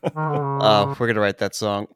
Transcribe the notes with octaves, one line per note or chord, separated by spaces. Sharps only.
D#3
D3
C#3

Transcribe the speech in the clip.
Oh, we're gonna write that song.